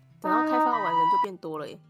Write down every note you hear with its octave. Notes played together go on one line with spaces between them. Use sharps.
D#4
B5